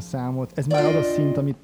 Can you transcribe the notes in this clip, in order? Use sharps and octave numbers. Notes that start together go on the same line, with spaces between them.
D4 F4 D5 D#5 G5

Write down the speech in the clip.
számot, ez már az a szint, amit